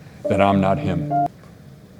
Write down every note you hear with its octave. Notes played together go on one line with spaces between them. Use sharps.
D4 D5
D3
D3
D4 F5